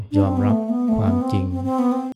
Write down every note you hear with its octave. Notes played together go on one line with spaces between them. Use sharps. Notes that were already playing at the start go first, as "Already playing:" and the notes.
D4
C4
B3
A3
B3
A3
B3
C4
C4
C4
B3
C4